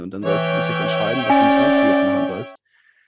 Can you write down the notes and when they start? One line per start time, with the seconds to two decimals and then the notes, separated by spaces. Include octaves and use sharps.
0.24 E3 C#5 E5 G5
1.30 C#4 D5 G#5